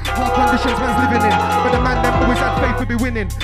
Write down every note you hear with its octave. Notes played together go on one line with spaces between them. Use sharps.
F3 G4
G4
B3
G#4
F3 A4
B3 A#4
F3 A4
G#4
F3
C3 G#4
D#3 A#4
A4
B3 G#4
G4
B3 F#4
G3
E4
G3 F4
E4
F3 F4
C#3 G4
F#4
B3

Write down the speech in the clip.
Hard conditions man's living in, but the man them always had faith to be winning.